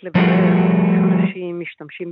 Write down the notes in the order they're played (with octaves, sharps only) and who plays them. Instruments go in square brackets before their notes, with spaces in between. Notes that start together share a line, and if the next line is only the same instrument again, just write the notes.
[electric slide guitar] F3 G3 A3 F#4 G#4 A#4